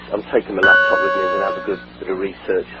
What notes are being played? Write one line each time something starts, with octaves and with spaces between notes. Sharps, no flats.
C#5 F#6